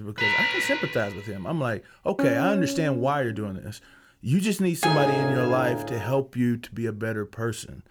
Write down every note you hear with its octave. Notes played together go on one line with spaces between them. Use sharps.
B4 A#5
C#4
D2 A2 D#4 G#4 F5 G#5